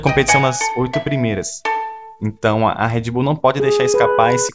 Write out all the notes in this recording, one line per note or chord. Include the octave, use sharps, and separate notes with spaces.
D#5 G5
D#5 F#5 G#5
A4
E5
A4
G#4
B4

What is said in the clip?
competição nas oito primeiras. Então a Red Bull não pode deixar escapar esse